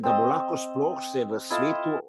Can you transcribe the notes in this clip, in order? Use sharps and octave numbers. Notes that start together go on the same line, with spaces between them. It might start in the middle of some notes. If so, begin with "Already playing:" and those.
C4 A4 D#5
E4 F4 A4 D#5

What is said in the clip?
da bo lahko sploh se v svetu